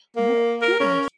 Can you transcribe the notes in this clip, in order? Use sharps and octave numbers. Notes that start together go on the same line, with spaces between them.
A#3
A#4
C#4